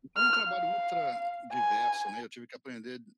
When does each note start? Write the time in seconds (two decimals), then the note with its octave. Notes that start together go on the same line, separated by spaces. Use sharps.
0.17 F6
0.48 F5
1.52 G#5